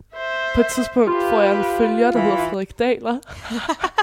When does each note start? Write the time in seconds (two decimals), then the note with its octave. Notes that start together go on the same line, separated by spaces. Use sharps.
0.14 C5 E5
1.07 F4 G4 B4
2.15 E3 B5